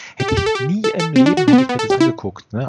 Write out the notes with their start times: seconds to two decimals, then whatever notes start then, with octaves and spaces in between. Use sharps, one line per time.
0.20 G4
0.29 A4
0.37 G4
0.46 A4
0.55 G4
0.84 A4
1.00 A4
1.16 C4
1.26 D4
1.37 F#4
1.48 D4
1.53 B3
1.58 C4
1.69 B3
1.79 A4
1.90 G4
2.00 E4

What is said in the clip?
Hätte ich nie im Leben, hätte ich mir das angeguckt, ne?